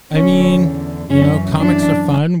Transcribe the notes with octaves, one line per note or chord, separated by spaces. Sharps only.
E2 D3 C#4
F#2 E3 C#4
D4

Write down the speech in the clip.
I mean, you know, comics are fun.